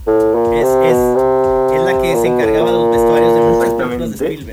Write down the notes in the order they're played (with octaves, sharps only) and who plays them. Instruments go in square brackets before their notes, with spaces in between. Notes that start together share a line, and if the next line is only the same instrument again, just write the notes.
[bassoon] A2
A#2
C3
B2
C3
A#2
B2
A2
A#2